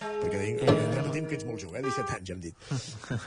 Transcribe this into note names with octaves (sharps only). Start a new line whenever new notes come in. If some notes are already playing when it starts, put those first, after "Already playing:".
G#3
A#1 A2 D#3 D4
G4